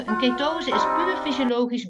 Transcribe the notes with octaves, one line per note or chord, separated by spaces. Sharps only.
F4 F#5
G3 C4 D4 D#4